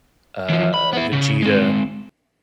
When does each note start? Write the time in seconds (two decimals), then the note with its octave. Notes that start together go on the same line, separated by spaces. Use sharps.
0.50 E3 F3
0.74 B5
0.93 B3 E4
1.13 C#3
1.42 G#3 C4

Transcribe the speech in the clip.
Uh, Vegeta.